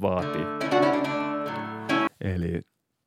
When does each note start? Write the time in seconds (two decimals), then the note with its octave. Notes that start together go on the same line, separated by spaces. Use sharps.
0.19 D3 A3
0.60 A3 C#4 E4
0.65 D3
0.71 D4 F#4
0.82 C#4 E4
0.93 D4
1.04 D3 A3 D4
1.46 A2 F#3 A3
1.89 F#3 A3 C#4 E4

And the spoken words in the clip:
vaatii. Eli